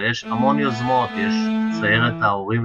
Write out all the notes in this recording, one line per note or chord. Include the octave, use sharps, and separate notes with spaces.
A3
B3
A3
A3
E3